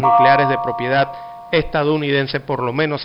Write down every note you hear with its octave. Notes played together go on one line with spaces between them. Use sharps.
F5 A#5 C#6 D6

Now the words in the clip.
nucleares de propiedad estadounidense por lo menos